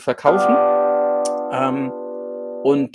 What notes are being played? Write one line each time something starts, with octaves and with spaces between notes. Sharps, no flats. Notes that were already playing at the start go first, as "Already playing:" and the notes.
B3 D4 F4 G4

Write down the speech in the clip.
verkaufen. Ähm, und